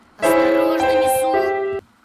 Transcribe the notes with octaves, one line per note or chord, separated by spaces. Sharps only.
E4 G#4 C5 C#5 E5
C5 G5
G4 E5